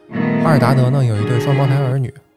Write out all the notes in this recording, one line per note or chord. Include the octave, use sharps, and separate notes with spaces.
G2 A#2 D#3 A3 B3
D3 F#3 G#4